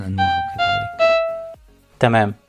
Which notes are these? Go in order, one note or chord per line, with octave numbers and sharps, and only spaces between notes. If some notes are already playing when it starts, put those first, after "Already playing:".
G5
F5
E5